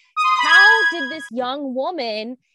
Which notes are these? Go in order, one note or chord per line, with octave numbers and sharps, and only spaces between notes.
D#6
C6
D#6
B5
G#6